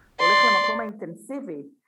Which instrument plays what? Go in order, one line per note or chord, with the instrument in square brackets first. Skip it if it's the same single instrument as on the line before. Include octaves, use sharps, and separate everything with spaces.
[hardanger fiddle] D5 C6